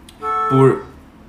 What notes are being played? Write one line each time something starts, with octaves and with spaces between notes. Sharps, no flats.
A4 F#5 C#6 E6